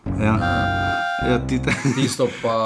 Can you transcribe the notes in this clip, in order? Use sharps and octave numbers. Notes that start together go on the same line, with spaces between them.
F#1 B1 F#2
F5 G5
C2